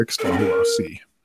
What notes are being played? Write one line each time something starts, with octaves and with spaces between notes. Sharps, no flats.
A4
C4
C#4
A#4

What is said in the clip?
extra HRC.